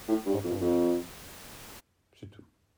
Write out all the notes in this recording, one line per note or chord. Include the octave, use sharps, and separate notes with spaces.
A2
G2
F2
F2